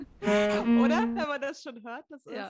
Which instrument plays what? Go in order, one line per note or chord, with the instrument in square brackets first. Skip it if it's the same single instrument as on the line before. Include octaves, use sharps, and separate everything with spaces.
[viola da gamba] G#3
A#3